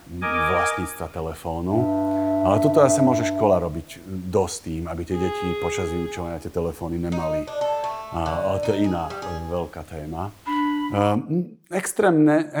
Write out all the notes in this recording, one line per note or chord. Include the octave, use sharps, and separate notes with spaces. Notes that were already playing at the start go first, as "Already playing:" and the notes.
A#4 D#5 G#5 D6
G2 E5
G#4
D#4
D4
A4
A3
D3
D#4
G#4
G3
G#4
D4 B5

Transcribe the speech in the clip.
vlastníctva telefónu. Ale toto zase môže škola robiť dosť tým, aby tie deti počas vyučovania tie telefóny nemali. Ale to je iná veľká téma. Ehm, extrém, ne,